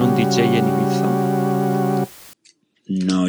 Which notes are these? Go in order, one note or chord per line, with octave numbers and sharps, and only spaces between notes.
C#3 G3 F#4